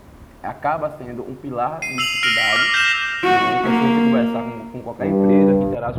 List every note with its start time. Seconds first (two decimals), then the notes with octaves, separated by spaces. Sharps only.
1.82 C7 D#7
1.98 E6 C7 F7 F#7
2.23 F6 A#6 D7 D#7 F7 F#7
2.38 B6
2.52 D6 F6
2.74 G6 A#6 E7 F7
3.24 F#4
3.65 A#3
5.01 G2